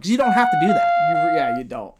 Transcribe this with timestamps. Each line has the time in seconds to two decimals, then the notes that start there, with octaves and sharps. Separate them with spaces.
0.23 F#5
0.69 F5
1.15 F5